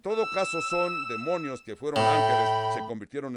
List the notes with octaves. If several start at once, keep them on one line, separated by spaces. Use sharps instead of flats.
E6
A2 G5 B5